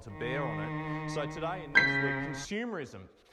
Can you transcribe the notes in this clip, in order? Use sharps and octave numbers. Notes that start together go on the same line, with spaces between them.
D#3
C#3 G6 B6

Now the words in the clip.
to bear on it. So today and next week, consumerism.